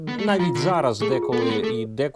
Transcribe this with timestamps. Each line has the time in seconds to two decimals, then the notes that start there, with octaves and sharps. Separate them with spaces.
0.08 B3
0.19 A3
0.29 G#3
0.39 F3 F4
0.55 D3
1.01 A3 G#4
1.12 F4
1.22 G#4
1.32 B3 A4
1.42 C4
1.51 B3
1.55 G#4
1.63 A3 A4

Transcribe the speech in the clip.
навіть зараз, деколи і